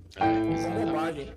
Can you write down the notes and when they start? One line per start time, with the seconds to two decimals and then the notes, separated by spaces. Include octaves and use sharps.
0.21 A2 G5
0.48 E3
0.76 A2